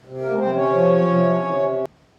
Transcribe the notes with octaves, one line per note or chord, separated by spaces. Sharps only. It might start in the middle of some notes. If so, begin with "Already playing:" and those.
C3
A#3 A#4
C3 C4 C5
C#4 C#5
F3
C3
C3